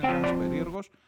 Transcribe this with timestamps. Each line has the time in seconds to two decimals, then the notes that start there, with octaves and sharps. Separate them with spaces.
0.03 C4 G5
0.09 F3
0.24 D5